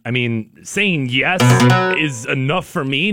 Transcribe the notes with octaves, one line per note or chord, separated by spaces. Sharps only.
B2
F#2
B2
F#3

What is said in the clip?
I mean, saying yes is enough for me.